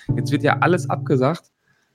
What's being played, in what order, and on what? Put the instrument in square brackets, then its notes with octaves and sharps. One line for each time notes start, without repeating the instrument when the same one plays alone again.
[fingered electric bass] A#2 C#3 D4